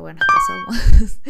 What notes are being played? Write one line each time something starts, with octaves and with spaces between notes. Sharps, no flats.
G6
D6
C#6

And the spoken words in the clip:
buenos que somos,